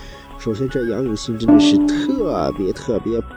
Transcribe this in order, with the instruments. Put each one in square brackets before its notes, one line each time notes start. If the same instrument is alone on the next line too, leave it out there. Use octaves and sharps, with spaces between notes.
[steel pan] D4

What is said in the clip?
首先，这杨永信真的是特别特别，